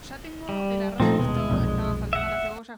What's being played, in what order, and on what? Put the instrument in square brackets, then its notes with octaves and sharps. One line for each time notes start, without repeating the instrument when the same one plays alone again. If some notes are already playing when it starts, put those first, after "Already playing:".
[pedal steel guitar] G3
[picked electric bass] A#2 F3 A3 [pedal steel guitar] C4 D#4
[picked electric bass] D#1 B2 [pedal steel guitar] G#3
[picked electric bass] B1 F2 A#2
[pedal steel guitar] E5 F#5